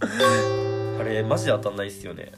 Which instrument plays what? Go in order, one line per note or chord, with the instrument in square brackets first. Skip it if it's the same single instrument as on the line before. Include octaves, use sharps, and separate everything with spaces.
[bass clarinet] A2 [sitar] G4 [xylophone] C5 C#6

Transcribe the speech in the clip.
あれマジで当たんないっすよね。